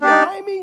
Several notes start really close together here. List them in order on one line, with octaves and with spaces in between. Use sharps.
D4 G4 D5 D#4